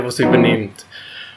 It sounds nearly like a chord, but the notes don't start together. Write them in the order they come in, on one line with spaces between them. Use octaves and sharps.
D#4 B3 F#3 E3 C4